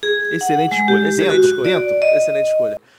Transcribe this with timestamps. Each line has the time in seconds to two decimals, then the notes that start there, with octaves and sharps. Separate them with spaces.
0.03 G#4
0.41 F#5
0.71 G#3
0.88 G4
1.30 F#4
1.65 D5
2.02 D#5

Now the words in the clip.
Excelente escolha. Excelente dentro, escolha. dentro. Excelente escolha.